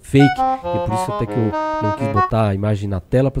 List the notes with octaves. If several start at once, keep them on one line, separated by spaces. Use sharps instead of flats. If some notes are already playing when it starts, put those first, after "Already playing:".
F#5
C4
F3
F#3
G#3
G#2
D#4
D#4
C#3
F#4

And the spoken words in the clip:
fake. E é por isso até que eu não quis botar a imagem na tela para